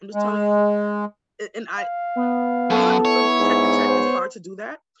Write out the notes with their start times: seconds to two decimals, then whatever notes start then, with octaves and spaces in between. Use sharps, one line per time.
0.14 G#3
1.79 F5
2.16 B3
2.70 F#2 A4
3.05 E4 C#5
3.40 G#2
3.87 C5